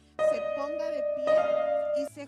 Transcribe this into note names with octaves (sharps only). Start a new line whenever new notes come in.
D5 D#5
D#5
F5